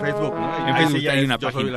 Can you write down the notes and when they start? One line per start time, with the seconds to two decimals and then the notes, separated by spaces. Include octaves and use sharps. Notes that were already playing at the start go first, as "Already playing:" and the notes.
Already playing: G#3
0.32 E3